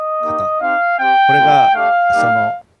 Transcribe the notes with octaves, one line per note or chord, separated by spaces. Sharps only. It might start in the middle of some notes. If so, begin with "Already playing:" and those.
Already playing: D#5
A#3 D#4 G4
C4 D#4 G4 F5
C4 G4 G5
G3 A#3 F4
A3 D4 G4 F5
G3 A#3 D#4 G4